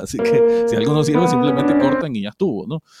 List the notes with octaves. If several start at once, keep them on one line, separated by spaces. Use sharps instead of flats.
A#3
B3
C#4
D4
C#4
C4